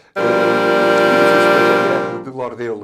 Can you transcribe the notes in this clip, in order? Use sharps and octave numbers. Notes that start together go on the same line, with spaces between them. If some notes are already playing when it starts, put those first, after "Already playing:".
A#2 F3 G3 D4 A#4